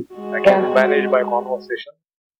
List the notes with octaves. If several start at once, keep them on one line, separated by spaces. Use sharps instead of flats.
G#3 F#4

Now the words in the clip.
I can yeah. manage my conversation